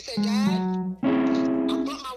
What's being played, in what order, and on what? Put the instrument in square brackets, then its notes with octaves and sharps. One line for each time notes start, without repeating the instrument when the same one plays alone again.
[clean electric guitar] G#3
F#3
C4 C#4 E4 G#4